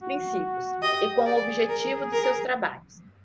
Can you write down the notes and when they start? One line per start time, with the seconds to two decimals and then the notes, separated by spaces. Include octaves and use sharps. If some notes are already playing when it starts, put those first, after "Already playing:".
Already playing: F#4
0.82 G4 D#5
1.25 G#4 D5
1.69 A#4
2.12 A#4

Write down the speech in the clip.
princípios e com o objetivo dos seus trabalhos,